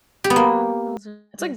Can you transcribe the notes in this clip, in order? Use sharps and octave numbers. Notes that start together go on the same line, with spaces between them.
G4
B3
A#3